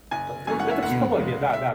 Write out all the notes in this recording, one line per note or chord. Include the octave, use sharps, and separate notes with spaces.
F#1 G#5
F#2 E3 A3 C#4 G#5
F#5
E5
D2 F#5
C#3 G#3
E5